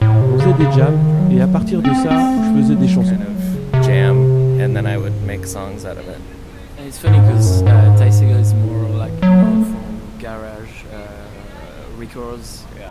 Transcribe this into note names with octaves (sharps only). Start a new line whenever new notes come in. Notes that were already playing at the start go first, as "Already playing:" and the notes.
A2
C3
C#3
C#3
D#3
F#3
A3
C4
C4
A3
F#3
G#3
F#3
C#3
C3
A2
G#2
F#2
G#2
A2
F#2
G#2
A2
G#2
E3
F#3
A3